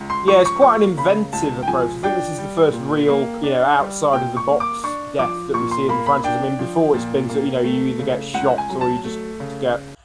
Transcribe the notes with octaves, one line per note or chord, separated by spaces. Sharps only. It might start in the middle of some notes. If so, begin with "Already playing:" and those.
Already playing: C#2
C6
F3 C#6
C#6
A#3 C#6
C#3 B5
C#2 A5
G5
F3 G#5
D4 G5
G3
A#2
A#3
D4
G3
A#2 G5
C#6
A#3
D6
D4 C#6
F3 D6
A#2 C#6
C6
A#3 B5
B5
D4 G5
F3
A#2
A#3
A3
C#3
C#2 F#5
G#5
F#3
A5
A3
C#3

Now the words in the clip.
Yeah, it's quite an inventive approach. I think this is the first real, you know, outside of the box death that we see in the franchise. I mean, before it's been so, you know, you either get shot or you just get